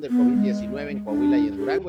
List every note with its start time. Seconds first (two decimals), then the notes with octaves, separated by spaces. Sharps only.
0.10 B3
0.34 G#3
1.08 D4
1.58 G4